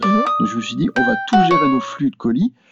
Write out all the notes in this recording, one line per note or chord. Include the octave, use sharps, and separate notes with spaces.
D5
D#6
G5
F#4
C#5